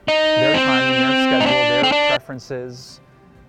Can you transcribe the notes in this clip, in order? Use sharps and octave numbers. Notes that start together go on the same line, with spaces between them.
D#4
C4
D#4
D4
C4
D4